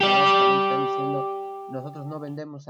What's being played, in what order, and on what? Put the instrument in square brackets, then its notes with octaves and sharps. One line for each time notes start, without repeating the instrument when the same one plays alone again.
[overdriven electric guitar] G4 D5